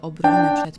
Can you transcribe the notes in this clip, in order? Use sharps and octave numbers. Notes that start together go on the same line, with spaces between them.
D4 G5